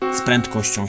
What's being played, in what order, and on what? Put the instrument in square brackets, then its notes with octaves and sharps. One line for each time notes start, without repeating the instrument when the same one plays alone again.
[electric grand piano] C4 F#4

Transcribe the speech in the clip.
z prędkością